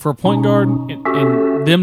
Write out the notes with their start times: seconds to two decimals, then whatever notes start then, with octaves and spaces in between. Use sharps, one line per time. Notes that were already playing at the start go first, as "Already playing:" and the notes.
0.25 B2 C#4 D#4
1.06 C#4 F#4 G4 A4 E5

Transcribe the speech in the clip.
for a point guard and, and them